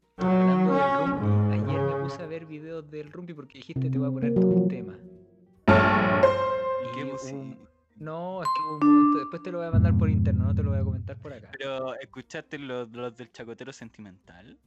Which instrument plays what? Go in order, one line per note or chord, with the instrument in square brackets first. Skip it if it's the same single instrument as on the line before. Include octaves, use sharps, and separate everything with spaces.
[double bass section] F#3
C#4
G#2
C#3
[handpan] C3
C4
A#3
F#3
F3
[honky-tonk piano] A#1 G2 A3 C#5 A5 F6
C5
[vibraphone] C6
D4
[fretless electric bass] F2 G#2 B2